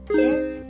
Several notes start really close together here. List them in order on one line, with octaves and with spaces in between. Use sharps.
G#4 D#4 C5